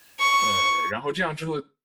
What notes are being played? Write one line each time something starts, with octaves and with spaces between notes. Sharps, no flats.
C#6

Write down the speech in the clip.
呃，然后这样之后，